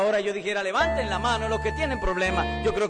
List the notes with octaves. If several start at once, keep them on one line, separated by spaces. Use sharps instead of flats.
D2 E5 A5
D2 F4 A#4